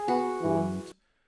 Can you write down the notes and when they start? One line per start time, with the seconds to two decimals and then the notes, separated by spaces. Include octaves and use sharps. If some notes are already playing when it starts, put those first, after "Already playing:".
Already playing: G#4
0.08 B3 F#4
0.41 E3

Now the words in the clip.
und